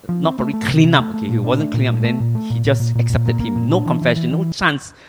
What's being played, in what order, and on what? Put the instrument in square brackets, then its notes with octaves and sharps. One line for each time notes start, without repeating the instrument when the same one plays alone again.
[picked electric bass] F3
C4
A3
A3
C3
C3
A3
A3
A#2
D4
A3
A#2
A3
A3
A#2
A3
A#2
A#2
A#2
A#2
A#2
A#3
A#3
A#2
D4
E3
E3
E3
E3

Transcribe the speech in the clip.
not probably clean up. Okay, he wasn't clean up. Then he just accepted him. No confession, no chance